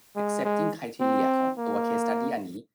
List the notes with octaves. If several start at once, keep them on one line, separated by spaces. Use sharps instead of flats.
G#3
G#3
C4
A#3